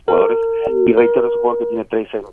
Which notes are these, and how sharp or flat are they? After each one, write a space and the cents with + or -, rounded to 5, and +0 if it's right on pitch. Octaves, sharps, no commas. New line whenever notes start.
A#4 -35
A#4 +25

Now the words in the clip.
jugadores y reitero, es un jugador que tiene 13,